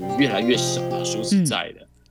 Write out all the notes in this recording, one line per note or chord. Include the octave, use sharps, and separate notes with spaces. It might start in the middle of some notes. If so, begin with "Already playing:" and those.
Already playing: C3 G3 C4
G4
F4
G4
F4
C3 F3 G#3 C4 F4
G#4
G4
G4
G#4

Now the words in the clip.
越来越少了。说实在的。